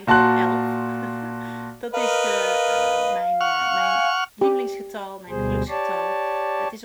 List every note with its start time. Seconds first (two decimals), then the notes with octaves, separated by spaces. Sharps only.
0.07 A#2 F#4 A5 C6 F#6
1.93 A#4 B4 D#5 F5
3.41 F#5 C#6 F6
3.78 G#5
4.41 G4
5.29 D2 B2 G3 G#4 C5
5.69 G4 C#5 D5 A5